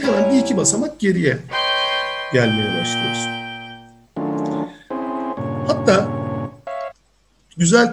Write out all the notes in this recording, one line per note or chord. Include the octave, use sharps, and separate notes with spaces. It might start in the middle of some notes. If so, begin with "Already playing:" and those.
G#2 G3 E4 C#5 G#5 A#5
B4 C#5 D#5 G5 C6 G6
A#2 G5 G6
D#3 F#3 A3 C#4 D4 F4
C4 C#4 E4 G#4 C5
G2 A#2 C#3 C#5
C#5 E5 F5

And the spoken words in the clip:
hemen bir iki basamak geriye gelmeye başlıyoruz. Hatta güzel